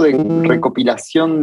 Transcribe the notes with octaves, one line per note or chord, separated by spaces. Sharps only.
C3
D#3
G#2
E3